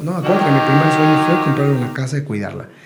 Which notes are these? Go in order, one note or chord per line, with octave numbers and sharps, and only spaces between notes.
D#3 F#3 G4